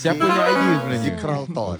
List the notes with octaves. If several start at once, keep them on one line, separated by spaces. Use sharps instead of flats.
E4
F4
D#5
B4
C#4